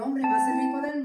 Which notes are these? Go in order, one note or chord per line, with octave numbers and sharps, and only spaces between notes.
C4 A5
E4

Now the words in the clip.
hombre más rico del